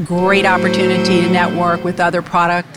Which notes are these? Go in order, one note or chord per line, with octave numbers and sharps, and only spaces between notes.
A2 F#3 C5